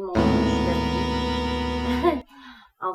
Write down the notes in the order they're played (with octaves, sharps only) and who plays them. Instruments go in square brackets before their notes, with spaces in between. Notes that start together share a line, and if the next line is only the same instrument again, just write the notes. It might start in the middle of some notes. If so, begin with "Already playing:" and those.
[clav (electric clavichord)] G#1 A2 [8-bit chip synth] D2 B3 [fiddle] A#4 B4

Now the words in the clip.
Mon Dieu, je suis perdue. en